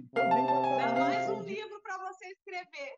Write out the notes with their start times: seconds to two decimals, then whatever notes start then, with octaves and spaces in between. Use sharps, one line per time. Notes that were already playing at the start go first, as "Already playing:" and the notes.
0.16 C3 F5
0.31 A5
0.48 A5
0.64 G#5
0.81 F5
0.96 F5
1.12 F5